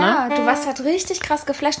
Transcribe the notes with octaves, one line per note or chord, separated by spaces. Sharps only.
D4